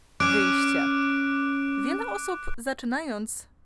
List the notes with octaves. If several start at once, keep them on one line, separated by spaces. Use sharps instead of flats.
C#4 D6 F#6 D7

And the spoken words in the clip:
wyjście. Wiele osób zaczynając,